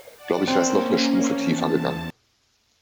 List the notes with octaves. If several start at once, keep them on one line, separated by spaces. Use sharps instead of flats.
D5 F#5 A5
A#3 C4 C#4
E2 A5